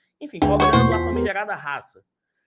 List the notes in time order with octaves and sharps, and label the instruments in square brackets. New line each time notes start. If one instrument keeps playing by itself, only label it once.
[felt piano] D2 G#4 G5 [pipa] E3
[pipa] F#4 C5 C#5
[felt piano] E2 [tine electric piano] B2 A3 A#3 [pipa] F#4 C5
[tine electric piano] F4 B6
B3 G4 A#4